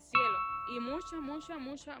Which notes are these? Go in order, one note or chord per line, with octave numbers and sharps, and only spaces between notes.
C#6 E6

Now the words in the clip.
cielo. Y mucha, mucha, mucha,